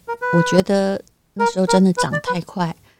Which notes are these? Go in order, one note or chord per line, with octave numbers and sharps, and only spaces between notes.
A#4
B4
A#4
A#4
B4
D5
B4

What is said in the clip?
我觉得那时候真的涨太快，